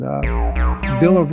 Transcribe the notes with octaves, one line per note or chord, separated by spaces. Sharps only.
A#1
B1
G3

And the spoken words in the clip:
uh, Bill of